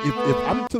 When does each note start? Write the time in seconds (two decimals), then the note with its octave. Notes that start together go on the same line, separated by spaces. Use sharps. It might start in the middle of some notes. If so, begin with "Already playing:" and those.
Already playing: A3
0.16 B3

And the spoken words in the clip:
if, if I'm to